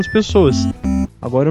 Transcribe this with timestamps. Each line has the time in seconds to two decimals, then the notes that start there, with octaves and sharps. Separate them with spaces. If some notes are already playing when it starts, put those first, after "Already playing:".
0.01 A6
0.29 E2
0.48 F#2 A3 C4
0.84 D2 G3 C4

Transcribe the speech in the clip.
as pessoas. Agora